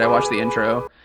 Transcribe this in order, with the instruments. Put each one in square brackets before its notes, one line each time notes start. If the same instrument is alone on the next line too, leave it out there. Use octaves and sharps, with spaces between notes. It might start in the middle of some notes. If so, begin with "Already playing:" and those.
[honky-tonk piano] G#4 B4 G#5 B5 D6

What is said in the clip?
I watched the intro.